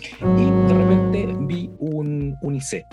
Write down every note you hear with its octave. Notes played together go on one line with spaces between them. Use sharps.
G#1 F#3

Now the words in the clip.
Y de repente vi un, un IC.